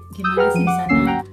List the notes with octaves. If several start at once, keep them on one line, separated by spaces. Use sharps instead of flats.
D#6 E6 G6
G#4 B4 F#5 G5 A#5 F6
F3 D#7
F#5 D6
A1 D2 A#3 C#4 E6 C7
F#5 G5 A#5